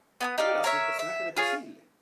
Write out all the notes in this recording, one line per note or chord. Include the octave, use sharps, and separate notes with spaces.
B3 G#5 D#6
D#4 G4 D5 F5
A#4 C#5 E5
E5
F4 G#4 C#5